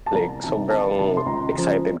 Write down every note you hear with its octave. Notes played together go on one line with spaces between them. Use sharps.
A5
C2 A#5
C3 D#3 A5
C2 A5
C3 D#3 A5
C6
C#2 A#5
C#3 F3